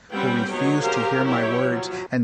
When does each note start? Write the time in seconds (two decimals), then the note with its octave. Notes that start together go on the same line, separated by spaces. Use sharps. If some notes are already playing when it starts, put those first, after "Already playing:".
0.13 G3 C4 C#4 B4 F#5 G5
0.50 F#3 G#3 B3 D#4 C#5
0.83 G4 G#4 A#4 C5 F5
1.22 F#3 E4 G4 C#5 G5
1.65 F3 F#3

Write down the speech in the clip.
who refused to hear my words, and